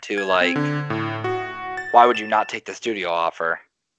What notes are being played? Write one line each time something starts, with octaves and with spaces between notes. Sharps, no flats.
G#6
C4
D3
A2
F#4
A6
E7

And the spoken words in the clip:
too, like why would you not take the studio offer?